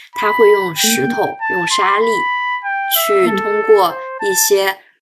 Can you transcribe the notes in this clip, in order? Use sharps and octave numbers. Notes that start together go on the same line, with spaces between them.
B5
G5
A5
C6
B5
G5
E5
A4
C5
A5